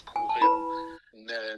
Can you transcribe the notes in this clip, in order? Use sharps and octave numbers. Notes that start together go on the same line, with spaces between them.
G#5
A5
E4 B4 B5